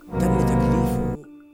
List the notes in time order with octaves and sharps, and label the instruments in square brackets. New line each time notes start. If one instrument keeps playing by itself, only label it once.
[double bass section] B1 C3 D#3 F#3 A#3 B3